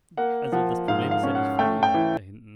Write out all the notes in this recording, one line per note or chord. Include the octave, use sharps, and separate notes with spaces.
A#3 F#5
F3 F#5
G#2 F5
F5
C#4
F#5
A3 G5
G5
E3